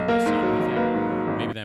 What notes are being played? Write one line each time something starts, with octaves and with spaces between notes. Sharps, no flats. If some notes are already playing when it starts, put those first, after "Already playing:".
Already playing: B1
A#3 A#4
G#2
F#3
G#1
A#3 B4
G#2
F#3
G#1